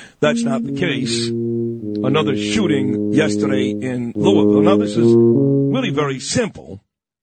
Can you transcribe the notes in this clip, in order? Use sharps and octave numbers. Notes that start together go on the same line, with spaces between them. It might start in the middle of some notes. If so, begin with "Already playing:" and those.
A#3
C#3
A#2
G#2
G#2
A#2
C#3
C#3